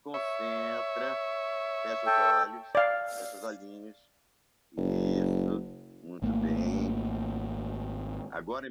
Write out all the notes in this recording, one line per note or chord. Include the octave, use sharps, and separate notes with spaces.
C#5 E5
A4 G5
D5 F5
F#1
G#1 A3 A#3